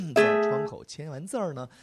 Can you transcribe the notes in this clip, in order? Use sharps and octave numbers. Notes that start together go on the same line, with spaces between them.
A3 G#4 E5